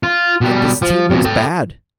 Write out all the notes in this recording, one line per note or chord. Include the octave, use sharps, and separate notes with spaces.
F4
B2 G3
F3
F2 B2
A4 G5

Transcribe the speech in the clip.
And this team looks bad.